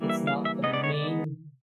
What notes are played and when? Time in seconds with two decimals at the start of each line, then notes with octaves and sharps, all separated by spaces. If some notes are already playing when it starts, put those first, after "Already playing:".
Already playing: E3 G3 A#3
0.09 E5
0.27 F5
0.45 E5
0.63 G#3 B3 D#4 D#5
0.73 D5
0.84 C#5
0.94 D5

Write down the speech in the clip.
it's not the main